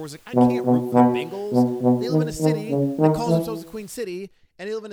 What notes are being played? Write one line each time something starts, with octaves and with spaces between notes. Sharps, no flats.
B2
B2
B2
B2
B2
D#3
D#3
C#3
D#3
E3